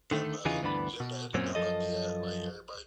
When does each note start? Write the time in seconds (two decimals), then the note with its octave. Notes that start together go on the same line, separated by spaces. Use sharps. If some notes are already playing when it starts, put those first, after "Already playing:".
0.11 D3 D#3 A3
0.45 E2 C#3 E3 D#4 F4 G#4
0.62 D2 G2 E3 B3 D4 B5
1.00 B2
1.34 F#2 A#2 F#3 A#3 C4 C#4
1.55 F#2 A#2 F3 A4 D#5